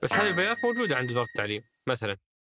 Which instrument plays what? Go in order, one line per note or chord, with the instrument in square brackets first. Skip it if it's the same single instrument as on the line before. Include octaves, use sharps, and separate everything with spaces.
[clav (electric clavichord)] G2 A3 C#4 [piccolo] A#6